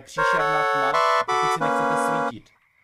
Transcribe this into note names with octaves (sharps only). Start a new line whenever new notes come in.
A#4 C5 C#5
A4 C#5 F#5
B4 D5 E5 A5 C6 C#6
F#4 A4 B5 D6
A#3 C#4 B4